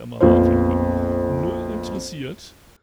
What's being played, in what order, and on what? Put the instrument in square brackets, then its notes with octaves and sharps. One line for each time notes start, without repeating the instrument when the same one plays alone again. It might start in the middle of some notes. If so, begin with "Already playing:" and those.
[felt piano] A#1 F2 B3 F4 C5